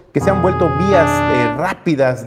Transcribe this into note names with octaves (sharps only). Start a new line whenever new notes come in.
F2 B2 D#3 G#4
D4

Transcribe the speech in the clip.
que se han vuelto vías eh, rápidas